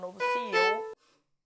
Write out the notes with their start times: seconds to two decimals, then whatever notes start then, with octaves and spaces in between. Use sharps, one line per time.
0.20 B4
0.53 A4